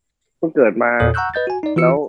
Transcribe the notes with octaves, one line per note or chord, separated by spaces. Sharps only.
E2 A#2 A4 C#5 D#6
F#5 A#5 C#6 E6 F#6 G6
B4 D#5 G6 A6
F#4 G#5
D#4 D5
E3 F4 E6 C#7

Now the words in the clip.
เพิ่งเกิดมาแล้ว